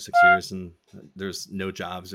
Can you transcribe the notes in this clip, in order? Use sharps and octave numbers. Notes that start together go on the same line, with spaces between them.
F5